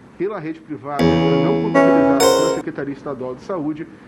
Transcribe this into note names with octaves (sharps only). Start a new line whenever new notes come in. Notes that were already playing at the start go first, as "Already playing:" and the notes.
E2 C#3
E3 C#4
C#2 A#4 C5 F#5